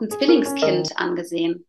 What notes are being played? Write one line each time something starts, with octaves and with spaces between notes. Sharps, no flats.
G#4
C#4 A#4
C#4
D#3 A#4 D#5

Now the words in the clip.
ein Zwillingskind angesehen.